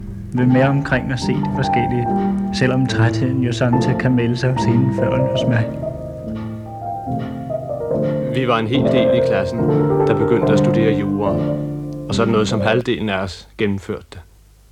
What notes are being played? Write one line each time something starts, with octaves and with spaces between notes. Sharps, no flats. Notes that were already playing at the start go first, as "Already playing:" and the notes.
Already playing: A2 G3
D3 F3 A3 A5
G5
A5
D3 G3 A#5
A5
A5
G5
A#2 G3 G5
A2 A3
A#2 F3 A3 A5
A2 G3 A#5
C5
D5
D#5
C3 D#3 A3 D5
D#5
A2 A3
G5
F5
G5
C3 D#3 A3 F5
D#5
D5
A#4
D3 F3 A3 C5
C3 F3 A3 C5
D5
C5
A#4
D3 F3 A3 A#4
A4
A#4
G4
A4
A#4
D3 G3 C5
D3 F3 A3 D5
C3 G3
C5
D5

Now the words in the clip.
vil med omkring og se de forskellige. Selvom trætheden jo samtidig kan melde sig hos hende før end hos mig. Vi var en hel del i klassen, der begyndte at studere jura, og sådan noget som halvdelen af os gennemførte det.